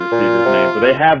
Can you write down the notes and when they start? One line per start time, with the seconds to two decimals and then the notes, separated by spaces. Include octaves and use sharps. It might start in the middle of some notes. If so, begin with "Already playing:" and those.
Already playing: F4
0.12 A#2
0.45 C3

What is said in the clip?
receiver's name, but they have